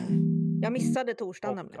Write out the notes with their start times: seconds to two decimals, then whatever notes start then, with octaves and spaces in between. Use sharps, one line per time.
0.04 E3 G3 A#3
0.77 D#3 G3 A#3